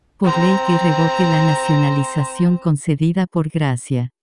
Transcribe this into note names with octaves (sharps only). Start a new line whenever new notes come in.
C4 A#5